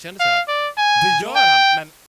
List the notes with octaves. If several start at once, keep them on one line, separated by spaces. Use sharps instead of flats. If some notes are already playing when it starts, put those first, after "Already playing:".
F5
D5
G#5
G5